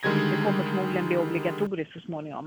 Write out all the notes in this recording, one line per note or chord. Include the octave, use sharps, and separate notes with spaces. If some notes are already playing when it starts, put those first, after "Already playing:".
D3 D#3 G3 G#3 G#6 A#6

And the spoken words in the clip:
Det kommer förmodligen bli obligatoriskt så småningom.